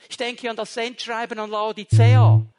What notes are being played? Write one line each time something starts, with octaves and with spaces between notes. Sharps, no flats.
A2